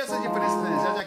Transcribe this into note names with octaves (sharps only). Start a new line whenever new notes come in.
G#3 D#4
F3
G#3 D#4
F3
G#3 D#4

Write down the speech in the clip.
essas diferenças energéticas